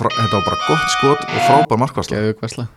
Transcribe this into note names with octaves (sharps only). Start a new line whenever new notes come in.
D#5
F#5 D6
E2 B2 F5 F#5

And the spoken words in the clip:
þetta var bara gott skot og frábær markvarsla.